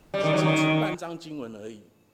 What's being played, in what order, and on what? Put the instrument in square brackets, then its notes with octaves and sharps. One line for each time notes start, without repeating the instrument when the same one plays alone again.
[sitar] G3
D#3
F#3
D#3